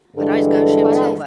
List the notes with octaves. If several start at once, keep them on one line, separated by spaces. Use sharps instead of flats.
G2 D3 E3 G#3 D4 A4